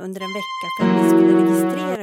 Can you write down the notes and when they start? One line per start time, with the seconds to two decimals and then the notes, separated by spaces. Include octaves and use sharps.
0.20 C6
0.80 E3 F#3 G3 A#3